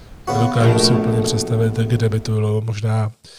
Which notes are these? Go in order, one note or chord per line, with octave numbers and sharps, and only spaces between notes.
C#3 B3 F#4
A#1 B2 A3 A#4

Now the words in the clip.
Nedokážu si úplně představit, kde by to bylo možná